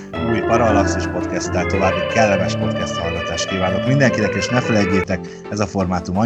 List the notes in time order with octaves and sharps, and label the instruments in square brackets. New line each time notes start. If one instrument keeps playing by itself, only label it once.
[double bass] E2 [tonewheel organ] E5
[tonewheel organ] F4
F4
[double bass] F2 [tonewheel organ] E4
[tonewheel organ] D4
E4
E4
E4
E4
[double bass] F2 [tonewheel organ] F4
[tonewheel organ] G#4
B4
C5
D5
C5
[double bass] A2 [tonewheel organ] D5
[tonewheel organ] D5
D5
D5
D5
B4
D5
D5
E5
[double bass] A2 [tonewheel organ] D5
[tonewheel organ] C5
B4
C5
[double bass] G#2 [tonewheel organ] D5
[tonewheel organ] B4
A4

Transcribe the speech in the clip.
új Parallaxis podcasttel, további kellemes podcast hallgatást kívánok mindenkinek, és ne felejtjétek, ez a formátum